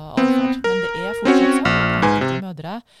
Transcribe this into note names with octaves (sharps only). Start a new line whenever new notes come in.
B3 C4
A#4
C4 C#4 F#4 C#5
A#1 F6
G#2 B4 G#5
C3